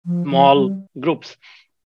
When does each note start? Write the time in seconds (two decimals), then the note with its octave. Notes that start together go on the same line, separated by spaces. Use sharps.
0.06 F3
0.30 F3
0.55 G3